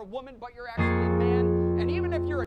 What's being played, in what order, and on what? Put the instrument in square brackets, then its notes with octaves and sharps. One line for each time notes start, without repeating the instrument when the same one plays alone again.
[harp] F2 A#3 G#4 C#6 A6 C7